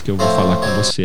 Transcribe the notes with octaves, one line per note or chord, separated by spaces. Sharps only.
A2 F3 A3 C4 C5
B2 G3 C4 C#5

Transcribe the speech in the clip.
que eu vou falar com você